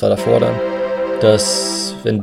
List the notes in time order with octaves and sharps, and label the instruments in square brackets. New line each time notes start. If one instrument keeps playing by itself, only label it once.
[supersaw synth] G3 E4 A#5 [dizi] C5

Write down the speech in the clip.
war davor dann, dass, wenn,